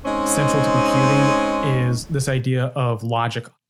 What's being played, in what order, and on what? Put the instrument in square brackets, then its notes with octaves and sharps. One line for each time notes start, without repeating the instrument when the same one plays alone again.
[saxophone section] G#3 C4 C#4 D#4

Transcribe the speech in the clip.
central to computing is this idea of logic